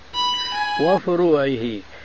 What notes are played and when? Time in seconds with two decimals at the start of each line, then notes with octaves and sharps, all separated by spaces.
0.15 B5
0.54 G#5